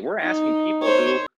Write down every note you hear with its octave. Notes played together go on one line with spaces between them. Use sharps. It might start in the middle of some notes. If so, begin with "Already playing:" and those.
D#4
C5 C#5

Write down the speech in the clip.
We're asking people who